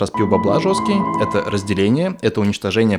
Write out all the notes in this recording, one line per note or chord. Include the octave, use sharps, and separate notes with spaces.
A2 B5
B5
E3 G#3 C#4 E4
B5
A2 B5
C6
B5
C6
E3 G#3 C#4 E4 B5
C6
B5
C6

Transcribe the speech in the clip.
распил бабла жесткий, это разделение, это уничтожение